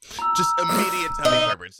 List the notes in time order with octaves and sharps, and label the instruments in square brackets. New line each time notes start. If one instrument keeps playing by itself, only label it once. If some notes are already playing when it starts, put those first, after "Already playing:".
[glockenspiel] A#5 E6
[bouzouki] D#4